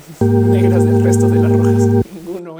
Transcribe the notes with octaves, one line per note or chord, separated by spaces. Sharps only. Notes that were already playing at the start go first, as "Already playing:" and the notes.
G#2 A#3 G4